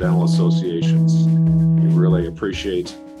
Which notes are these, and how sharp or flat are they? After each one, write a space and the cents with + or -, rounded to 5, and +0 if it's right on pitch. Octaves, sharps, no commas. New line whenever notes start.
E3 +10
E3 -20